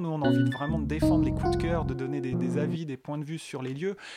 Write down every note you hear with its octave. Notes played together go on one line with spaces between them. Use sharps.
B2 C#4 F#6
A6
D2
F1 C2 D#4
F4 F#5
B2 F3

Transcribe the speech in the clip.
Nous, on a envie de vraiment de défendre les coups de cœur, de donner des, des avis, des points de vue sur les lieux.